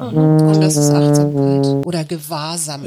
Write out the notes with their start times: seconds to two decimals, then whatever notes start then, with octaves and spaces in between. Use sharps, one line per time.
0.14 D#3
0.75 D3
1.35 C#3